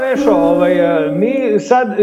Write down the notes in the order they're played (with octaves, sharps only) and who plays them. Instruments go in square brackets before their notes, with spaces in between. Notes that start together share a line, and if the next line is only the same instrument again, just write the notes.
[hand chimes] C#4 D4 C5 C#5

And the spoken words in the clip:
Nešo, ovaj, mi sad,